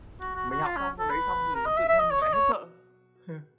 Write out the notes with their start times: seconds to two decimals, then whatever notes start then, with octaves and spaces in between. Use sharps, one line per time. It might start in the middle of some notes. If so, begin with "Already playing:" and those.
0.20 F#4
0.36 F#4
0.51 F#4
0.66 F4
0.76 C#4
0.99 A4
1.10 B4
1.55 A#4
1.66 D#5
1.77 E5
1.88 E5
2.00 D#5
2.11 C#5
2.22 D#5
2.33 C#5